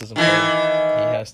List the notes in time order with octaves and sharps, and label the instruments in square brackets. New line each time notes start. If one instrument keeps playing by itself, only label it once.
[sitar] D#3 E3